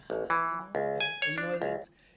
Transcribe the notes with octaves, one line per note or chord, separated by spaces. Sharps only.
A1
E3
C#2
G#5
C#5
D4
C#2